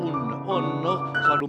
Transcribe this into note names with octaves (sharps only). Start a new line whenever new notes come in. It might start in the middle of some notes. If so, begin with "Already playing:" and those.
Already playing: C#3 E3 B3 D4
D6
C#3 E3 B3 D4 C#6
D6
F#6
E6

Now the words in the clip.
onde ånder. Så har du